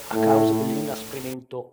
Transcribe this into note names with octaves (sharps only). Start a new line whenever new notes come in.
A2